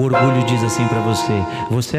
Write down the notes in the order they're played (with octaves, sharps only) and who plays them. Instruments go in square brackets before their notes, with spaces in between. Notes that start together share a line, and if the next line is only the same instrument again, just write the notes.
[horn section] E3 F4 [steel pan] C5 F5 E6 [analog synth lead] A#5